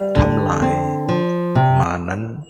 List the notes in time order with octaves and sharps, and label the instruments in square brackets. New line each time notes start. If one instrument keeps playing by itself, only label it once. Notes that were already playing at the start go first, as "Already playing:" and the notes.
Already playing: [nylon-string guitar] G3
D3
C4
F3
C3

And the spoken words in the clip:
ทำลายมานั้น